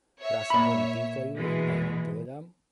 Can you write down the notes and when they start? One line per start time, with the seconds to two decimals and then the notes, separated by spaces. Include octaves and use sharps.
0.22 C#5 E5
0.50 A#2 B5
1.36 B2 E3 G#3